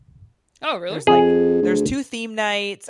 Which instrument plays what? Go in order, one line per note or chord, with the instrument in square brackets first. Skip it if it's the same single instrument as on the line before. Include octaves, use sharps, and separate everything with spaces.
[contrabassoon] F2 [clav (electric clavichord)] G#4
[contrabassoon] D2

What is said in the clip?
Oh really? There's like there's two theme nights.